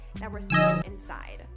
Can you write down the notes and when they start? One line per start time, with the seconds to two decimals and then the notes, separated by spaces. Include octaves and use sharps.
0.15 G3
0.50 D3 F3 D#4 D#5 G#5 E6